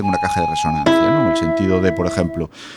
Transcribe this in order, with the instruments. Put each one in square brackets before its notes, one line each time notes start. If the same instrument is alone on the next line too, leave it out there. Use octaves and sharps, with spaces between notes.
[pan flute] G#5
[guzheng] E4 [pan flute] E5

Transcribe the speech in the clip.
en una caja de resonancia, ¿no? En el sentido de, por ejemplo,